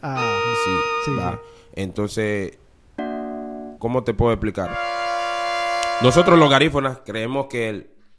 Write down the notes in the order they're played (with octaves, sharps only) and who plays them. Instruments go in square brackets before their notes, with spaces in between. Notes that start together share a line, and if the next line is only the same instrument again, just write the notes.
[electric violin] A#4 D#6
[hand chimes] A#3 D4 F#4 D5 E5 F#5
[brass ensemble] F4 B4 C#5 D5 F5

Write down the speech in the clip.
Ajá. Sí, Sí, va. sí. Entonces, ¿cómo te puedo explicar? Nosotros los garífonas creemos que el,